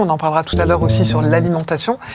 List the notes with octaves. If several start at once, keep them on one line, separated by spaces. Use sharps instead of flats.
F2
A2
A#2